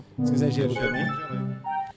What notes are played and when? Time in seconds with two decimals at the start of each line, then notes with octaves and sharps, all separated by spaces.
0.18 A#2 D3 B3
0.75 G#4 C5 G#5 F#6 C#7
0.94 A2 C#3 G5 A6
1.09 E6
1.29 C3 G3
1.64 G5 A#5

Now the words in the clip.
Se quiser gelo, Quer também. gelo aí.